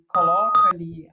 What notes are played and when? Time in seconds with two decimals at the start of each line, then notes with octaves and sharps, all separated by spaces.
0.15 D#6
0.55 D#6